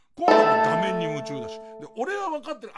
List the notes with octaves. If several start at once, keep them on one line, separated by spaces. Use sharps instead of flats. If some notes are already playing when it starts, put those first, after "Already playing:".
A3 A4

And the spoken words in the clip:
河野はも画面に夢中だし。で、俺は分かってる。